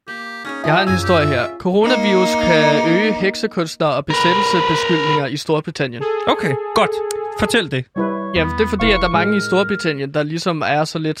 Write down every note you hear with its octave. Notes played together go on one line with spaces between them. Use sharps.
A#3 G4
C#4 D#4 G#4 C#5
D#4 F4 D#5 E5 G#5 A5
F#2 C#4 D4 G#4 G#5 E6
G4
F4 E5
A#3 D#4
A#4 B4
G#4 A4
G3 E4 B4 C#5
E2 B3
F1 E4 B4 F5 C#6
A2 G#3 A#4